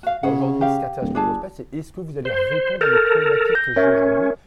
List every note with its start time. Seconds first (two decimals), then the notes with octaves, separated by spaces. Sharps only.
0.03 F#4 F5
0.23 C#3 E4 G#4 F#5
0.61 G4 F5
1.02 D1
1.15 G1 D4 G#4 A5
2.25 C5
2.81 A4 A#4 F6 G6 A6
3.55 G6 A#6
3.76 C#4 A#4 C#5 E5